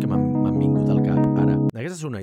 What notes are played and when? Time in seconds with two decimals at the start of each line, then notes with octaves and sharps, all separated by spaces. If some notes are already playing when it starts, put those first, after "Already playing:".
Already playing: C#3 G#3 B3 D#4
0.14 B3
0.35 D#4
0.56 C#3
0.76 G#3
0.97 B3
1.17 D#4
1.37 C#3